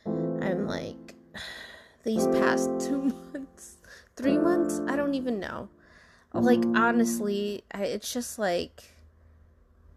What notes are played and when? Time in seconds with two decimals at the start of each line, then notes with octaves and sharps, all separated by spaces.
0.06 E3 A3 C4 F4
2.15 F3 A3 C4 G4
4.24 F3 A3 D4
6.34 A#2 F3 A#3